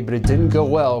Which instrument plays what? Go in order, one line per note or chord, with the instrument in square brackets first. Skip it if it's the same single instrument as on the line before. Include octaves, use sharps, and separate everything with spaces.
[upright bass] G#2